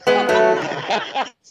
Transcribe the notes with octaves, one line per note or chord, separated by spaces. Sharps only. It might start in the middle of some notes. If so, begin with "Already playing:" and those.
G#3 B3
F#3 A3